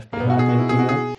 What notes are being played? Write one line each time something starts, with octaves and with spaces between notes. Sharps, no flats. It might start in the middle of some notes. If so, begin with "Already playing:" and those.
A#3
B2 B3
F#4
G#4
F#4
E4
G#4
F#4
G#4